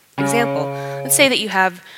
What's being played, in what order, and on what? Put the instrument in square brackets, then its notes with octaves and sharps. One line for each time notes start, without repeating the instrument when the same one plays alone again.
[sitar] C#3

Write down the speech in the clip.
example, let's say that you have,